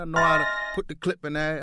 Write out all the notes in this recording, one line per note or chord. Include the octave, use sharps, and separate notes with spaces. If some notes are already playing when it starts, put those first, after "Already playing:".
D#5 E5 G#5 C6 F6 A6 A#6